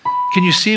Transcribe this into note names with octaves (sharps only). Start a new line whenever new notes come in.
B5